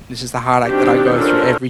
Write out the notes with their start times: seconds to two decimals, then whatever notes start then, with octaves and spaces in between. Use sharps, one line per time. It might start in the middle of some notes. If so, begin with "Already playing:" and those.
0.64 D#3 C4 D4 F#4 G4 G5
1.14 C#4 D4 F4 A4 A#4 C5